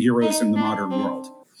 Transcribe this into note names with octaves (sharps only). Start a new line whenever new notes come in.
D#4
D4
C4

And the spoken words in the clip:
heroes in the modern world.